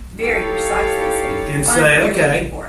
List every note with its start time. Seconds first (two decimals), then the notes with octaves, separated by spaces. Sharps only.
0.20 D#4 E4 G4 A4 C#5 F5